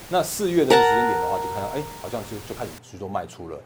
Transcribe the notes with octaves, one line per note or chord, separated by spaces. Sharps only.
A#4 F#5 A5 A#5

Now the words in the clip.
那四月的那个时间点的话，就看到哎，好像就就开始去做卖出了。